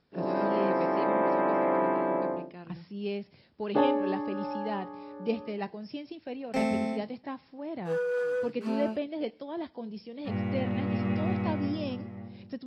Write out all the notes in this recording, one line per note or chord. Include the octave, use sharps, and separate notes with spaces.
D3 F3 G3 C4 C#4 E4
D4 G#4 C#5 G#5 A5
A3 C4
B4
A3
G2 A#2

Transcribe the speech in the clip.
Yo veo que repetimos muchas cosas, pero tenemos que aplicarlos. Así es. Por ejemplo, la felicidad. Desde la conciencia inferior, la felicidad está afuera. Porque tú dependes de todas las condiciones externas y si todo está bien, entonces tú